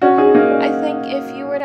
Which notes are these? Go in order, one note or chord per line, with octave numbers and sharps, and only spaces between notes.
C#4 F#4
D#4 G#4
A#3 D#4
C#4